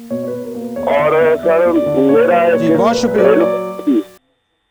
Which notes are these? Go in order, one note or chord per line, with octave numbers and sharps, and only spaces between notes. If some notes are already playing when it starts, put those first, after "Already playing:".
Already playing: A#3
B2 C#5
C#5
B4
B2
A#4
A#3
B4
E2 C#5
E5
D3 D5
E2 E5
F#3 D5
E2
D5
D3
A#2 C#5
F#3 B4
A#2 C#5
A#3 A#4
A#2 B4
B4
F#3 D5
C#5
D5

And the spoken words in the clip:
اور سر میرا جی، بہت شکریہ۔